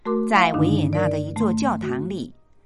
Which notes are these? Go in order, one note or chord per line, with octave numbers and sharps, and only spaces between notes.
A3 F#4 A#4 C6 D6
E4 F5 F#5 C6
G2 D3 D#3 D4 D#4
A#4 D5
A3 C6
F#4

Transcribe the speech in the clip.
在维也纳的一座教堂里，